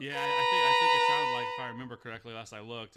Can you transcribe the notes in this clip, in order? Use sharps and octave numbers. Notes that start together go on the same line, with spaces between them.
B4 A#5